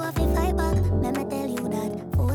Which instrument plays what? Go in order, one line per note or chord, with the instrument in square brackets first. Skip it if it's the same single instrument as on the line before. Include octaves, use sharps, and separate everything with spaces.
[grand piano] F2 C3 F3 A3 D4 [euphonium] G3
[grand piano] F2 C3 F3 A3 D4 [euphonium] G3
[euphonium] G#3
[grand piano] F2 C3 F3 A3 D4 [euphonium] G#3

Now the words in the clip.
have to fight back, let me tell you that. Four